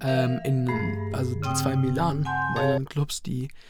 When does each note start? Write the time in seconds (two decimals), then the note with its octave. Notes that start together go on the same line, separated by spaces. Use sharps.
0.08 E3 A#4 E5 F5
0.69 G2 A3 G#4
1.42 C#3 C4 G5 D#6
2.25 F#5 G#5 A5 C6 G6
2.56 G#4 A4 C#5 F5 A5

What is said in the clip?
Ähm, in, also die zwei Milan-Mailand-Clubs, die